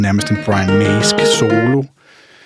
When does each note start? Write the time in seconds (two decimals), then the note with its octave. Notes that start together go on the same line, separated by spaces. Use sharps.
0.19 D#4
0.35 D#4
0.52 G4
0.68 A#4
0.85 G#3
1.00 G#3
1.18 A#4
1.34 A#4
1.50 F4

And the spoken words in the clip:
nærmest en Brian Maysk solo.